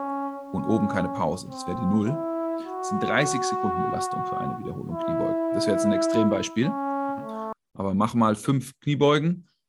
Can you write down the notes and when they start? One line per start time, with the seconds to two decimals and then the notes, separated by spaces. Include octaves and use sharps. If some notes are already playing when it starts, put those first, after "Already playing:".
Already playing: C#4
0.35 C#4
1.49 C4
2.06 E4
2.64 F#4
4.92 E4
6.63 C#4
7.21 A3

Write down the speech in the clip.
Und oben keine Pause, das wäre die 0. Das sind 30 Sekunden Belastung für eine Wiederholung Kniebeugen. Das wäre jetzt ein Extrembeispiel. Mhm. Aber mach mal fünf Kniebeugen